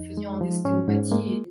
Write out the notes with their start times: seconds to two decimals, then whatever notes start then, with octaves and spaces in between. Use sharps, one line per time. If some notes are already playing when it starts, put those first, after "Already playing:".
Already playing: F2 D#4
0.17 G#3
0.41 F3
0.65 G#2 C#4
0.88 G#2
1.12 G#3 A#3